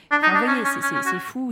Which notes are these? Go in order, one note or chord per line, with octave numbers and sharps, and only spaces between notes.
D4
D#4
D4
C#4
C#4
C#4
C#4
F#4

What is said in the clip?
Enfin, vous voyez, c'est- fou.